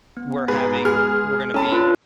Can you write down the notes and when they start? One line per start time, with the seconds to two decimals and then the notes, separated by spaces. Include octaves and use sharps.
0.17 B3
0.48 G#2 G#4 B4
0.85 G#3 G#4 F6
1.54 C#4 A4 A5 B5
1.71 D4 F4 B4